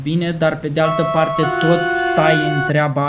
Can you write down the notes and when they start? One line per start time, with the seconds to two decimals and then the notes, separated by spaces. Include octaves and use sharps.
0.84 E5 C#6
1.43 F4 F#4 F#5 F#6